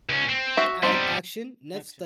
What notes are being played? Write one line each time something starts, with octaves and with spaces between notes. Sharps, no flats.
C#2 C#4
C4
F#4 E5
G3 B3 C4 D4 D#4